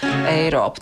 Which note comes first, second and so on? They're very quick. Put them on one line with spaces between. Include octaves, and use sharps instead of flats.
C#4 F#4 A3 C#3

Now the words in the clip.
Eiropu.